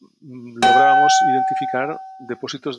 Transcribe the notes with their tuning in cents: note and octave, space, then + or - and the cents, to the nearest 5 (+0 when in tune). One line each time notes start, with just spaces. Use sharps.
G5 -45